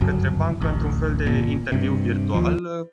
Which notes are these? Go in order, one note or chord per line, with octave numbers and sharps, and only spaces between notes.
G1 C#2 F#2 F#3
D1 A1
G1 A#2
G2 C3
D#2 F3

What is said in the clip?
către bancă într-un fel de interviu virtual